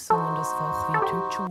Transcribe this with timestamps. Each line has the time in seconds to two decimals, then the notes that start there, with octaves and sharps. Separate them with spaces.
0.10 D#4 F#4 A4 C5
0.94 A4
1.02 G4